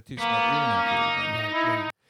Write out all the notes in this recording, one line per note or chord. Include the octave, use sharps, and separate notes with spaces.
A#3 B3
C#4
D#4
E4